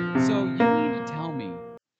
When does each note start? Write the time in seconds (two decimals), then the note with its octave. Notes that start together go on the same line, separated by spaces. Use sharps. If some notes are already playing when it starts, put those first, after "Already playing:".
Already playing: F3
0.15 C3
0.60 A#3